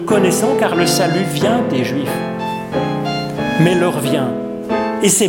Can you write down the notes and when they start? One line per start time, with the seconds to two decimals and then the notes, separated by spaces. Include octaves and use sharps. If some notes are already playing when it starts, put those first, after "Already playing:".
0.09 C3 E3 G#3 B3 A4
0.42 A4
0.75 D3 F3 B3 F4 F5
1.41 A2 F3 G#3 B3
2.06 C3 F3 A3 G#5
2.40 A5
2.72 D3 F3 G#3 C4 G#5
3.05 F5
3.37 B2 A3 D4 G#5
4.04 G#3 B3 E4
4.69 A3 E4 G#4 C5 A5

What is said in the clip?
connaissons car le salut vient des Juifs. Mais l'heure vient, et c'est